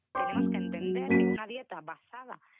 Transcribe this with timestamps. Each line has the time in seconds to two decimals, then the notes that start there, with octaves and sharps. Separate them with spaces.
0.15 G5 C6 D6 G6
0.33 F#2 A#3
0.81 F#3
1.08 F#2 A#3 F#4 B6 D#7